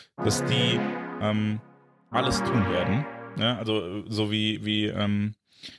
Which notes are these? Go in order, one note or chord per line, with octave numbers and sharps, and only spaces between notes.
C#3 F3 G#3 B3
A#2 G3 A#3 C#4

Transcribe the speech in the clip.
dass die ähm, alles tun werden. Ja, also so wie, wie ähm,